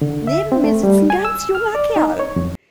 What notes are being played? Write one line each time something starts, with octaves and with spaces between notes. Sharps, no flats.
D3
E5
C4
A3
G3
G#5
E6
F6
D5
D#4
C#5
F2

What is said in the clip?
Neben mir sitzt ein ganz junger Kerl.